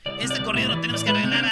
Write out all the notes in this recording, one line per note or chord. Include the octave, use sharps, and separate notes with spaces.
C2 D5
C3
D5
C2
A2 E5
D5
E3
A2 D5
G#3 B4
C3
D4